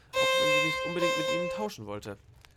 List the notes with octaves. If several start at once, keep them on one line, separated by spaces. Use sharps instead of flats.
C5
C5